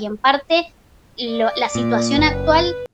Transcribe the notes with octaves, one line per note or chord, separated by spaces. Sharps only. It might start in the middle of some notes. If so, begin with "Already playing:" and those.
D5
A#2
F#1 B4